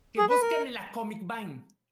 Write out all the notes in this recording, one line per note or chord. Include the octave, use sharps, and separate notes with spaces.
G#4
B4
A#4